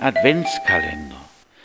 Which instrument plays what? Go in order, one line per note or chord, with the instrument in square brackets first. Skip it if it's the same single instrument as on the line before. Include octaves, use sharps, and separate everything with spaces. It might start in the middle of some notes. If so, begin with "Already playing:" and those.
[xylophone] E5
G5
A#6
G5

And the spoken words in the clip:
Adventskalender.